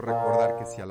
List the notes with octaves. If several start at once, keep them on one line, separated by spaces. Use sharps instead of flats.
A#2